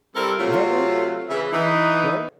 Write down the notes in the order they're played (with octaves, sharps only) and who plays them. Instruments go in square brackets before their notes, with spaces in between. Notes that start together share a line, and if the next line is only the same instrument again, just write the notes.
[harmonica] G3 C4 [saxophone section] E4 A4 A#4
[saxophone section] C3 F#3 A3 [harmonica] F4
[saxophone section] C#3 [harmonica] B4 E5
[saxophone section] E3 [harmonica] B3 D#4